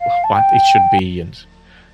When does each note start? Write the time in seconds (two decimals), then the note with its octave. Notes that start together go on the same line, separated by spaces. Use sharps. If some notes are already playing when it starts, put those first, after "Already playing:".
Already playing: F5
0.24 A5
0.34 G5